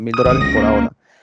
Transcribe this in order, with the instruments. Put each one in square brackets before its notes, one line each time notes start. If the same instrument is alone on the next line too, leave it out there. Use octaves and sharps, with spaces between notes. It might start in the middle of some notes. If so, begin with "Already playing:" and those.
[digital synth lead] D#6
[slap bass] G#1 C#3
[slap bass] C#2 B2 [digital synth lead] A#6
[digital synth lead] A#3